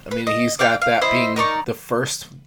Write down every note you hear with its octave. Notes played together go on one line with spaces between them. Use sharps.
B4
D#5
D5 F5 G5 D6
F5
E4 C5 D#5 E5
D#4 A#4 D5 C#6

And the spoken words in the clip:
I mean, he's got that being the first